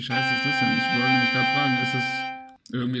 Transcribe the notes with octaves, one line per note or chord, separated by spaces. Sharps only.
C4 G5